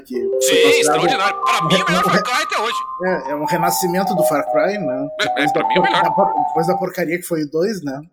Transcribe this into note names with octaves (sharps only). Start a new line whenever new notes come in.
G4
C5
A#4
A#4
F#5
G5
D6
C6
D6
D#6
D6
C6
A#5
A#5
A5
G5
G5
F#5
D#5
F#5
D#5
F#5
G5
A5
G5
A#5
A5
G5
F#5
G5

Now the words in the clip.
Que Sim, extraordinário. Para mim, é o melhor Far Cry até hoje. É, é um renascimento do Far Cry, né? É, é para mim é o melhor. Da, depois da porcaria que foi o 2, né?